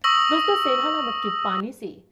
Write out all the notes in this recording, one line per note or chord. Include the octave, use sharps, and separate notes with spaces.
C#6 D#6 E6 A#6 F#7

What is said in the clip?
दोस्तों, सेंधा नमक के पानी से